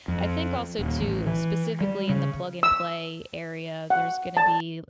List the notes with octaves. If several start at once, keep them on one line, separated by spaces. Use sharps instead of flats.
F2
D#1
A1
E3
G3
C#3
E6
F#5
A5